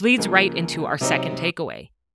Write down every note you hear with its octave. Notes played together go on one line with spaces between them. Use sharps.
C#2 C#3 F3 A#3
C3 F#3 C4 D#4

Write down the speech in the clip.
leads right into our second takeaway